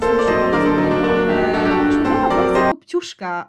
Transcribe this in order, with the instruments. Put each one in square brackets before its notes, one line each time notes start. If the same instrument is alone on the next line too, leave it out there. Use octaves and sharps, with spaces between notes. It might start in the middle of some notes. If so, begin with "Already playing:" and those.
[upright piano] A#3 [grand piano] A4 C5
[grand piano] D5
[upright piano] F#3 [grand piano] C5 D#5
[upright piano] D3 [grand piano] A#4 D5
[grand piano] A4 C5
[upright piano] F#3 [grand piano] C4 D#4
[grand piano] D4
[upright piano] A#3 [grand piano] D4 F#4
[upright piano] F#3 [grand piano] D#4 G4
[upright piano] G2 [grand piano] F#4 A4
[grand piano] G4
F#4 A4
[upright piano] G2
[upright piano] C4 [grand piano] A4 C5
[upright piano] F#3 [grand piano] A#4 D5
[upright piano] G4 [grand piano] C5 D#5